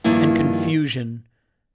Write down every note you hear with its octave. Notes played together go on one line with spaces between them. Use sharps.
G2 D#3 F3 A#3 E4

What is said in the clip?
and confusion